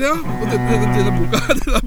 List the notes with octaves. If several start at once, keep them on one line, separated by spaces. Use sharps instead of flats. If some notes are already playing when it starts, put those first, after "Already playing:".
B2